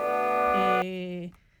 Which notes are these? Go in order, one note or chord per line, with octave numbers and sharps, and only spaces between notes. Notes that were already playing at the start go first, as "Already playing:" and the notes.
Already playing: B2 A3 B3 D4